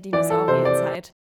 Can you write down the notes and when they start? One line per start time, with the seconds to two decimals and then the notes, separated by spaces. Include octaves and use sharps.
0.13 E3 D5
0.30 A4
0.48 C3 C5
0.65 D5